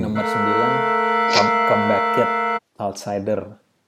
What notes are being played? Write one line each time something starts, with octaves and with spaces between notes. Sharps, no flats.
A3 A4 A#4 E5 F5 F#6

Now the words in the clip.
Nomor 9 come, Comeback Kid Outsider.